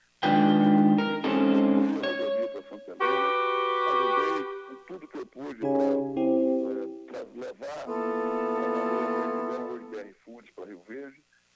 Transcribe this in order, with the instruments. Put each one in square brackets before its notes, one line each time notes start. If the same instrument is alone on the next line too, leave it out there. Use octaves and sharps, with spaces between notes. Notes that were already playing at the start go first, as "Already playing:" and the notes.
[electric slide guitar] D#3 G#3 D4 F4 B4 G5
A#4
G#3 C4 C#4 D#4 A4
C#5
[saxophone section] F#4 G4 B4
[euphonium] C#3 [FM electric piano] D#4 G4 G#5
[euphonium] C4 [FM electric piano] E4 G4
[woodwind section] E3 A#3 B3 F4 A4